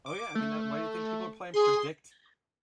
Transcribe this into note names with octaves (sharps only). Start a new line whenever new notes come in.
D6
A3
G#4 C6